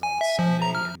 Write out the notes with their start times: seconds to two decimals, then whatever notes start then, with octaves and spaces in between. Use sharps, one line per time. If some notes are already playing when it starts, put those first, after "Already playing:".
0.03 G#5
0.21 E5
0.39 F3
0.62 A#5
0.75 F6